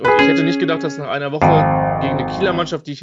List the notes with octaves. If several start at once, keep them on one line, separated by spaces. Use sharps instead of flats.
G#4 B4
C#4 G#4
G#1 F2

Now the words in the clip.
Und ich hätte nicht gedacht, dass nach einer Woche gegen eine Kieler Mannschaft, die ich